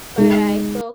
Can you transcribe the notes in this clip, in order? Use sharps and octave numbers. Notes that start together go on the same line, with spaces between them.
G#3 D#4 G#4